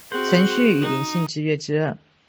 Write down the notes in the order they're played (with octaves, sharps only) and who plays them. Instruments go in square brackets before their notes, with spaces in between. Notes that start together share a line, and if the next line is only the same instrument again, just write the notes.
[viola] C4 [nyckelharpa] F#4 F#5 [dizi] G#4 [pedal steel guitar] C5
[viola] D#4